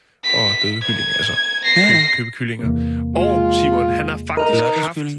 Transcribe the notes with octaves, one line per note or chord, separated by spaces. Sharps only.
B6
G#6
A#6 C7
E2 C3 A#3
G#3 F4
D#4 A#4 D#5 A#5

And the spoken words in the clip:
og døde kyllinger, altså Ja, ja. købe kyllinger. Og Simon, han har faktisk haft